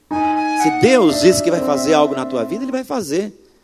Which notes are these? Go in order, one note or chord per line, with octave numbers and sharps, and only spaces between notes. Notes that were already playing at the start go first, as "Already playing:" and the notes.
D#4 G#5
G#5
F#5
F5
D4 E5
C4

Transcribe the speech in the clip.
Se Deus diz que vai fazer algo na tua vida, Ele vai fazer